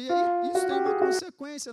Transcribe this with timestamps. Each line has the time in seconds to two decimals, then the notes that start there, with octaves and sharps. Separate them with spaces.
0.09 F4
0.55 F#4
0.71 G4
0.86 G#4
1.02 F#4